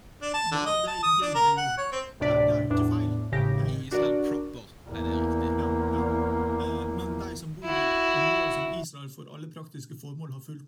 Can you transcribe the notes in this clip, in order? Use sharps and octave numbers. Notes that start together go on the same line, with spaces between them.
D4
A5
D3
D#5
A5
D#6
D4
A#4
F#5
C#5
C4
D2 A2 C3 D4 D5 B6
E2 A2 D4
G#1 A2 C#3 G4 A#6 D7
D4 F#4 A#4 D5
E2 A#3
E4 F#4